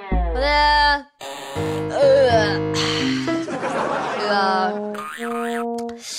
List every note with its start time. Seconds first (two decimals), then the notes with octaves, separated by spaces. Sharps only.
0.12 A1
1.56 G#1
2.02 F#1
2.30 G#1
2.99 C3
3.27 E4
3.71 D2
4.15 G#3
5.20 A#3